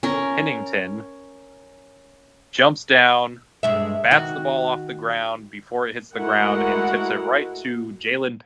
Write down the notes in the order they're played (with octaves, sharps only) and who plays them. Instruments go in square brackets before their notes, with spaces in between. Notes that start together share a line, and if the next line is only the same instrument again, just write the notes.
[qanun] C#4 A#4
[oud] G2 G#3 E5
D#3 F#4
[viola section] G#3 A3 E4 F#4 A#4 F#5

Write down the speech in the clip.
Hennington jumps down, bats the ball off the ground before it hits the ground, and tips it right to Jalen